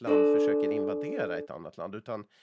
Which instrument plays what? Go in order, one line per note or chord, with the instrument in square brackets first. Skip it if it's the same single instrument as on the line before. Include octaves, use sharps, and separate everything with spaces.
[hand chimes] D4 A4 C5 D5